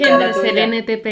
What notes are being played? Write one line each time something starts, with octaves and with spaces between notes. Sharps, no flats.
C#5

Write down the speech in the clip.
que entre la ser. NTP